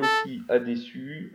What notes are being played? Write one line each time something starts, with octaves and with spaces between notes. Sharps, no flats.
A4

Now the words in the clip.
aussi a déçu,